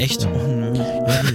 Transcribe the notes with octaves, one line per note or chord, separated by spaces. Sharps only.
A#3
D#4
D#4
B2
B2 E5
B2